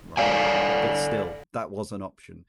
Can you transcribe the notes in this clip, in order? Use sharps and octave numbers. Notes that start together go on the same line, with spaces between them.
A4 A#4 D5 F5 G#5